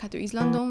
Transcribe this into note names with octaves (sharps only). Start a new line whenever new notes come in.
E3 B3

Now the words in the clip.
hát ő Izlandon